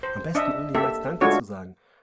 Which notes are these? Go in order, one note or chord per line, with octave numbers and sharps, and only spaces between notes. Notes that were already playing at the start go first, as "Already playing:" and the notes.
C5
D4 D#5 E5
A#3 G4 A4 E5
G#3 A3 D4 F4 F#4 C#5